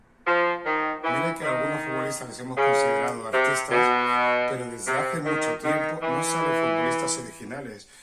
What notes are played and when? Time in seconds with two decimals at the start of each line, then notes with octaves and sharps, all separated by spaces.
0.26 F3
0.65 D#3
1.04 E3
1.42 D#3
2.57 C#3
3.33 C3
3.72 B2
4.87 C3
5.25 D#3
5.64 D#3
6.02 E3